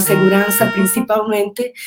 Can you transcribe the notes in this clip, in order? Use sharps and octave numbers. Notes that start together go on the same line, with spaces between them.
D#3 A#4
C3
A3
C4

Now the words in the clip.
segurança principalmente,